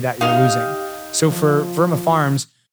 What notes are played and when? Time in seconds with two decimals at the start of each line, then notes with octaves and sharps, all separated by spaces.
0.21 D#4 G4 F5 F6
1.25 F3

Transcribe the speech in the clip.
that you're losing. So for Verma Farms,